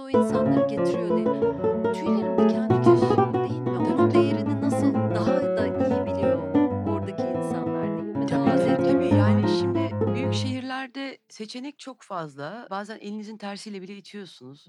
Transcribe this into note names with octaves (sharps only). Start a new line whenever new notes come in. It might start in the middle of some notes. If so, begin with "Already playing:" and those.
A3 B4
D2
C5
C#3
C#5
C#3
F3 D5
F3 C#5
A3 B4
C#3 B4
E2 A#4
F#3
A4
A3
A#4
F#3
A3 D5
F#3
A3 G#4
A3
B2 F#4
B3 F4
B2 F#4
G#4
B2 G4
B2 F#4
B2
B3 F#4
B3 D#4
E4
A2 F4
A2 F4
G#3 D#4
A2 D4
A2 C#4
C4
G#3 C#4
A2 C4
F3
F#3 C4
F#3
F#2 B3
F#2
C4
F#2 B3
F#2
D#3 C4
F#2
B3 D4
G2
G3 E4
E3
B3 C4
E3
B3
E3
G#3
G#3
C#3
C#3
F3 C4
C#3
C4
F3
C#4
F#2
G#2 D4
G#3
F3 D#4
G#2
G#2 E4
G#2
A4
F3 G#4
G#2